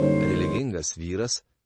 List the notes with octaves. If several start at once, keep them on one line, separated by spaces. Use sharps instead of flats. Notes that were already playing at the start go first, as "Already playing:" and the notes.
Already playing: F#2 D3 G3 A#3 D#4 C5 C#5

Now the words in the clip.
religingas vyras,